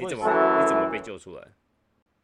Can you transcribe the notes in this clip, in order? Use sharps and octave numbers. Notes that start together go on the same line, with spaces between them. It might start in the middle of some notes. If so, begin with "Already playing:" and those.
F#2 E3 A3 F#4 A4